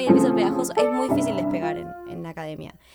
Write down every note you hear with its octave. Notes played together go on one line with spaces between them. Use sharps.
C#3 E3 F3 A3 C4 C#4
A4 D5
C2 G2 C#4 E5
F4